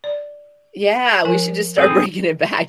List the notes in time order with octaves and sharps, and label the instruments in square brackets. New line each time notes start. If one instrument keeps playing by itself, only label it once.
[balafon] D5
F3 A#4 G#5
[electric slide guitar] C4 G#4 [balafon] A4 C5
[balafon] D#4